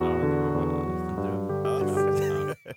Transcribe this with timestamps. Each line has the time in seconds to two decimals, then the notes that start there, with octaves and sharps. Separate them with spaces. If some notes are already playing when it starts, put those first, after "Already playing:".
Already playing: E2 F#4
0.23 D3
0.55 E2
0.86 F#3
1.18 G2
1.49 D3 G4
1.65 G4
1.81 G2 F#4
1.97 G4
2.12 D3